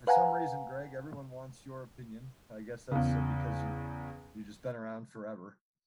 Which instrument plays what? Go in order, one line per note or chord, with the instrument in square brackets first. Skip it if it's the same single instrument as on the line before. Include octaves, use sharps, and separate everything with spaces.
[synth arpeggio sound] B4 F5 F#5 G#5 A#5
[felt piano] E2 C#3